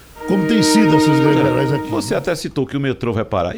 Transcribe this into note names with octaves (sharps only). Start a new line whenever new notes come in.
D#4 A#4